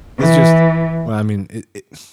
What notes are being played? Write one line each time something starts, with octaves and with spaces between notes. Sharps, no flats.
E3